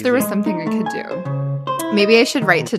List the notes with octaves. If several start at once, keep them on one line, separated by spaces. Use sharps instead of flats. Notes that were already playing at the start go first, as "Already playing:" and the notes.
G#3
D#4
A3
G#5
C5
C#3
C5
E4
D#5
D#3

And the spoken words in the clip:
there was something I could do. Maybe I should write to